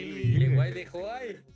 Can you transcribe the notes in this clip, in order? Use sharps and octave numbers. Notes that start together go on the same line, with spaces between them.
A#2
A2
C#3
C3